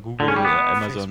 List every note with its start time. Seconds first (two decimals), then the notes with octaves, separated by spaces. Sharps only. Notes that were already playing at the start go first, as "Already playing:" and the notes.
0.20 D3
0.28 C#4
0.36 G3
0.45 B3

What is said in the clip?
Google, äh, Amazon,